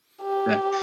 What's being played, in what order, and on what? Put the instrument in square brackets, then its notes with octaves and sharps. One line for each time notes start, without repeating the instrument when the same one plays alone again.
[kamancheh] G4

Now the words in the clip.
对，